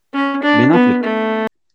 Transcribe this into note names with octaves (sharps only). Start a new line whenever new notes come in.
C#4
D4
B3
A3